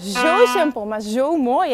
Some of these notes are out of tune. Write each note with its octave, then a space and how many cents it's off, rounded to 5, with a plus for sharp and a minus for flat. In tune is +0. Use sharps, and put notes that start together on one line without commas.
B3 +5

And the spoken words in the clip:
zo simpel, maar zo mooi.